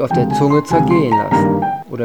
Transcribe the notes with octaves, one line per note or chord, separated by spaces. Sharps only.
D2 C3 F3 G#3 G5
G#5
C6
D2 C3 F3 G#3 G#5
C6
A#5
G2 D#3 G3 A#3 A#5
G5